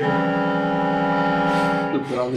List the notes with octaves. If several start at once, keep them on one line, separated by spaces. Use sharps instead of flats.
C#3 E3 F3 G3 C4 C#4